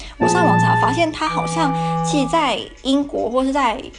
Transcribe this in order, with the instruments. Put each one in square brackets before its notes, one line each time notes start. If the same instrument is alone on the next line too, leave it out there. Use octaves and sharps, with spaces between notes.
[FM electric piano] A#2 F3 G#4 [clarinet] A5
[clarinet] E3 [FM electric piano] D6